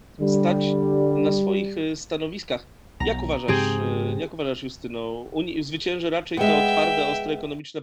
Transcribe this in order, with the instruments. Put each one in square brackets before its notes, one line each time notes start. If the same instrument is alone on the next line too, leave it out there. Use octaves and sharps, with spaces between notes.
[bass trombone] D3 [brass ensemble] G3
[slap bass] B1 [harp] A#5
[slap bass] G#2 C#3 F3 [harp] C4 G4 G#4
[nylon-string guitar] G#3 B3 [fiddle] E5 G5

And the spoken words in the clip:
stać na swoich y, stanowiskach. Jak uważasz, y, jak uważasz Justyno, zwycięży raczej to twarde, ostre ekonomiczne